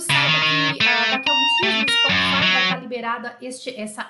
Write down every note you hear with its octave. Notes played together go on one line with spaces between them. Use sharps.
C#3
D#3
D#3
A3
A#5
A3
A#4
F#2
F#3